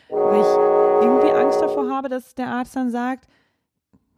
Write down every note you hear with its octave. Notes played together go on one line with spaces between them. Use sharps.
B2 D#3 F#3 G#4